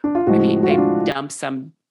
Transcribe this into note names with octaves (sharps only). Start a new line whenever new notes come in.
D4
F4
A2 F3 G#3 F#4
F#4
F4
D4